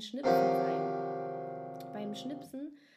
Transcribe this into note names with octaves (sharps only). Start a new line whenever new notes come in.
C3 D#3 F3 F#3 G4